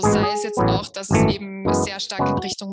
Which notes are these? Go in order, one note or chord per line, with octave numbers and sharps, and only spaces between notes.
A1 G#2 G#3 B3 G#4
F#4
G#4
A1 A2 F#3 B3
G#1 F#2 E3 A3
F#2 E3 G#3 B3
F#2 C#3 G#3 B3 F#4